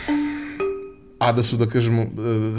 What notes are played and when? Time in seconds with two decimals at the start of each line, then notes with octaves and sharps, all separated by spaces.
0.08 D4
0.60 G4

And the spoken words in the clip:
a da su, da kažemo,